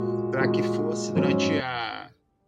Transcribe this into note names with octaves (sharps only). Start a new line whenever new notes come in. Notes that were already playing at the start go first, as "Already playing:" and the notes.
Already playing: A#2 G#3 F#4
A#2 G#3 F#4
G#2 F#3 C#4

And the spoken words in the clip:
para que fosse durante a,